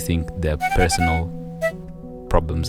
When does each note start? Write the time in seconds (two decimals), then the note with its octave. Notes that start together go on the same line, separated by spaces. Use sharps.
0.61 F#5
0.70 G5
0.79 F#5
0.90 G5
0.99 F#5
1.62 E5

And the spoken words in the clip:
think they're personal problems